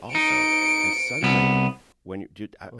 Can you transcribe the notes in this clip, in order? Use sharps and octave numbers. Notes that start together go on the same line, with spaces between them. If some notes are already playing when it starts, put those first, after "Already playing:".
D#4 C#7 D7
C2 B3